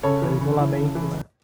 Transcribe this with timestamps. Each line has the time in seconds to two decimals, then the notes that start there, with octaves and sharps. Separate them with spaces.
0.03 C#3 A4 C#5
0.22 E3
0.40 C#3
0.59 E4
0.77 C#3
0.95 E3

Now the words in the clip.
É isolamento, né?